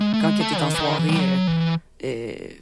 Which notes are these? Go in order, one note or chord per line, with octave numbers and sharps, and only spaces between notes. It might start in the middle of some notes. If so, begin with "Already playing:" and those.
G#3
A3
G#3
A3
D#3
E3
D#3
E3
G3
F#3
E3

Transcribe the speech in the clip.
quand que t'es en soirée, euh, euh,